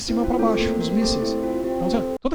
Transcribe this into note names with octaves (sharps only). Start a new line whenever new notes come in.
C4 E4
F4
A3 A4
A#3 A#4
C5
A#3 A#4
G4
A3 A4
E4
F4
F4
C4 G4
A4